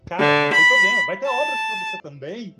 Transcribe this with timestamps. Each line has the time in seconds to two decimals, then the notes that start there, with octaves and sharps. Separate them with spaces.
0.19 D3
0.53 B5
1.26 A5